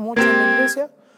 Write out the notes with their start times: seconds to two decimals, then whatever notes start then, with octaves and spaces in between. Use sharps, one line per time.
0.16 A#3 C4 G4 G#6